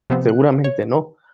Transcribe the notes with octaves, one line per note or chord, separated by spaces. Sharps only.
C3 F3 B3 C4
F#6
C#5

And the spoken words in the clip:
seguramente no.